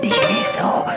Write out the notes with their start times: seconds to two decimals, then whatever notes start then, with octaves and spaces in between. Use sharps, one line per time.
0.11 A#4
0.17 C5
0.23 D5